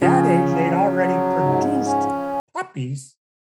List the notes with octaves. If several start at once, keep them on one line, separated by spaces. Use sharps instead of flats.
C#3 F3 C#4
F#3
F#3
G#2
C#4